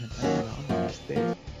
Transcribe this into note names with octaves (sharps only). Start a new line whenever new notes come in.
D#2 D#3 F#3 C#4
F#2 F3 A#3
F3 A#3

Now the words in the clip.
en la época. vamos. Este,